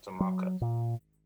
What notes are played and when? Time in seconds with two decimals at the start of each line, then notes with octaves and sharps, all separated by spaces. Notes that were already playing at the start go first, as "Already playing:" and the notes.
0.20 F#3
0.61 A#2